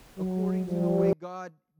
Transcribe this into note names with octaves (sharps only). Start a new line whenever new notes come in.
F#3
F3 G3